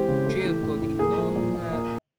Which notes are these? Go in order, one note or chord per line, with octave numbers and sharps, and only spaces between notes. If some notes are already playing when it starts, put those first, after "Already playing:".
Already playing: E3 G#3 C4 G4
C#3
A3
E3
A2
A2
A#3 G#4
F3
A#2
A#2
A#3